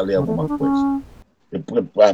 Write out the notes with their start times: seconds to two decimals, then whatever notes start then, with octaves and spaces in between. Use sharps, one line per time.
0.16 C#3
0.27 A3
0.38 D#3
0.49 D4
0.60 C#4